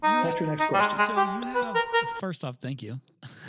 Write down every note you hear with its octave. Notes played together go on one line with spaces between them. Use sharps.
D#4
D#4
G3
G#3
G#3
G4
B4
A#4
A#4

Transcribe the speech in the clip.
You that's have, your next question. So you have first off, thank you.